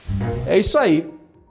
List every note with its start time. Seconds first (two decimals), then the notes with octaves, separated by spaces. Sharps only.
0.08 G2
0.20 A#2
0.33 B2